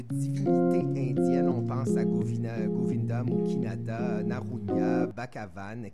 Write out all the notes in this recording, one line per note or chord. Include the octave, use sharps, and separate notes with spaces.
C#3
F3 C4 F4
C#3
F3 C4 F4
A#2
F3 G#3
A#2
F3 G#3
A#2
F3 G#3
A#2
F3 G#3
G#2
F3 C4 D#4 F#4